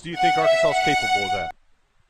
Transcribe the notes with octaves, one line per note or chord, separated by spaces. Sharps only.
F#5
E5
F#5